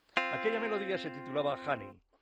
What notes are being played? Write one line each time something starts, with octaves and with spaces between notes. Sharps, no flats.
C4 F4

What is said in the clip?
Aquella melodía se titulaba Honey,